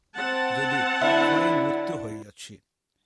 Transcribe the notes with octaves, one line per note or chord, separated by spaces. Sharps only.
C4 F#5 A5
D3 F#3 D4 E4 E5